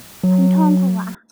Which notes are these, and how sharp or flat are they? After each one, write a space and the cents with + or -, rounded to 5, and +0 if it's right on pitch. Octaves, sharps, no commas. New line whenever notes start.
F#3 -5